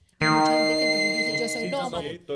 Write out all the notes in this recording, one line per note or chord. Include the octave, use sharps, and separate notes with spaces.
D#3 C7